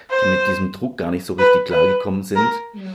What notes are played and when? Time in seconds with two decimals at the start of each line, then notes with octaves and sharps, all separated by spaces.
0.10 C5
1.38 B4
1.71 B4
2.35 A#4